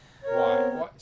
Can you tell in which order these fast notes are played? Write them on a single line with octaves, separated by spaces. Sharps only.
C#5 A#4 C4 B3